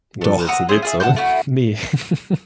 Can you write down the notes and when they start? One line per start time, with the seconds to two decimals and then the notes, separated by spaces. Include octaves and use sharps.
0.21 A4
0.47 F#5 A#5 D#6 E6
0.69 C#4 G#4 C5 E5
0.82 F4 G#4 E5
1.00 F#5 A5 C6 G6
1.16 A3 B3 E4 F#4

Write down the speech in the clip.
Doch. Das ist jetzt ein Witz, oder? nee.